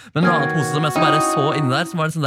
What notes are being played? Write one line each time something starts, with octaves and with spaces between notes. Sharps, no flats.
D#3 A#3 C#4 F#4 B4 F6 G#6
C#4 D#4 E4 G5 D#6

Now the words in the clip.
Men en annen pose som jeg så bare så inni der, som var en sånn